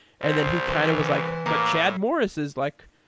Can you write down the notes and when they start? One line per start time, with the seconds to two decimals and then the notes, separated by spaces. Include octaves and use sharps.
0.22 C2 C5
0.68 E3 C5
1.46 A2 A#3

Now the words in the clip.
and then he kind of was like but Chad Morris is like